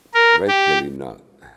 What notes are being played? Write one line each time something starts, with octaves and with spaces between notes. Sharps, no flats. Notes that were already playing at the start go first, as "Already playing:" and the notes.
A#4
G4